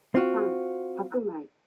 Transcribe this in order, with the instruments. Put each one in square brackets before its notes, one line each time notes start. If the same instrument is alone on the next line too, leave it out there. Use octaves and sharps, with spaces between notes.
[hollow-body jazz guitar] C4 F4 F#4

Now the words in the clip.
パン、白米、